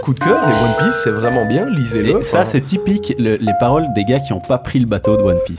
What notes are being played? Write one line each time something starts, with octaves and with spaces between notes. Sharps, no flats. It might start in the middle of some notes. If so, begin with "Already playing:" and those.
D4 F5 F#5 C6 F#6 G6
A4 B4 E5 G5 A#5 F#6
A#4 E6 F#6 G6
C#4 B4 D#5 F5 A6
F6
A#4
G#4
F5
C5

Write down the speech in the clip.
coup de cœur et One Piece c'est vraiment bien, lisez-le. Et ça, c'est typique, le- les paroles des gars qui n'ont pas pris le bateau de One Piece.